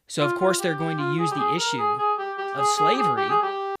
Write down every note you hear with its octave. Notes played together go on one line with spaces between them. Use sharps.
F4
F4
G4
G4
F4
G#4
G4
G#4
A#4
G#4
G#4
G4
G4
G#4
G#4
G4
G#4
G4
G#4
G4